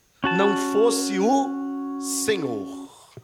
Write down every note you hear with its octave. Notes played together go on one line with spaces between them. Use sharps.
C#4 F#4 A5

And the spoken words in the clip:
Não fosse o Senhor.